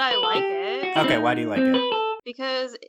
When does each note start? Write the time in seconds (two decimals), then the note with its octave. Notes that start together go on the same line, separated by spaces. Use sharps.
0.11 B4
0.23 A4
0.35 G4
0.83 F#4
0.96 E4
1.04 C4
1.08 D#4
1.57 C4
1.74 B4
1.92 A4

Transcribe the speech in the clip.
I like it. okay, why do you like it? because